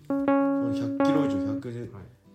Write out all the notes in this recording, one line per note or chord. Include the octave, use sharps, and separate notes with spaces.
C#4
C#4
C#4